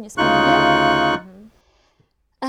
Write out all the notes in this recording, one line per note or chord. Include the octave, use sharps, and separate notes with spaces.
D2 C#3 D#4 F4 C#6 F#6